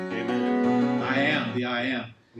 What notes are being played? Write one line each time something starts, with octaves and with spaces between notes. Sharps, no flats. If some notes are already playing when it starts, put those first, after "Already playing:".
Already playing: F#3 C#4 F#4
C#4
B3 F#4
G#3
B2
C#4
B2
F#3
F#3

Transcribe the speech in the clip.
Amen. I am the I am.